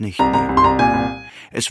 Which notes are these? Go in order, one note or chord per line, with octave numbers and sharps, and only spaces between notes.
C2 A#5
C2 A#5
C2
C6
C2 A#5
A#2 G#5
C2